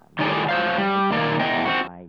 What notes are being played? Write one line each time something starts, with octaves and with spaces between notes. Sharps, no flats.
D#3 G3 D#4 D5 G#5
F#3 C5 F5
G3
A#2 D#3 A#3 D5
E2 D#5 G5
C4 F#4